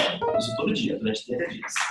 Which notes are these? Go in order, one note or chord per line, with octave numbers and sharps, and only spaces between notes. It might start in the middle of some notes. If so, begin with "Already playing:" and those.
A#4
D#5
E5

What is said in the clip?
isso todo dia, durante 30 dias.